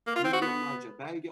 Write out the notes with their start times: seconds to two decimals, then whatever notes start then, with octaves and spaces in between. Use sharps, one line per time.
0.07 A#3
0.16 F4
0.24 C4
0.33 F#4
0.42 B3